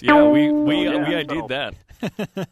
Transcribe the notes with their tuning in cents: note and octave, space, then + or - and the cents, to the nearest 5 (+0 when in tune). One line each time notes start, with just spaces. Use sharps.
D4 +30